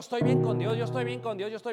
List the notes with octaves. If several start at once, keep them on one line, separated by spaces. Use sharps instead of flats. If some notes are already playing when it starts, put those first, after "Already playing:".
B2 D#3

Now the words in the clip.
estoy bien con Dios, yo estoy bien con Dios, yo estoy